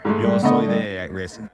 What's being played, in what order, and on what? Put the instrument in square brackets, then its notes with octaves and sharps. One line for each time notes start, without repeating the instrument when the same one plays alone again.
[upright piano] G#2 G#3 A3
[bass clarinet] G3
[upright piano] D3 A3 D#5 [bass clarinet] B3
[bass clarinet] G3